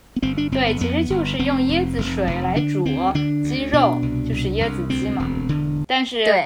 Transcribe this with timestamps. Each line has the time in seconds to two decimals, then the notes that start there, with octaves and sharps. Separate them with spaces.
0.16 B3
0.22 G1 C4
0.37 D4
0.52 G1 C4
0.67 B3
0.81 F2 B3
1.10 G1
1.39 F1 C4
1.69 F1
1.98 F1
2.27 F1
2.56 D3 D4
2.85 D2 C4
3.15 D3 D4
3.44 D2
3.73 B2 D4
4.02 C2
4.32 C2
4.60 C2
4.90 D2 C4
5.20 E1
5.49 E1 D3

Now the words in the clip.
对，其实就是用椰子水来煮鸡肉，就是椰子鸡嘛。但是